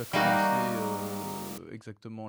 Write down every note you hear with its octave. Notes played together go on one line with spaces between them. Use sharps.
G3 A#3 D#4 F#4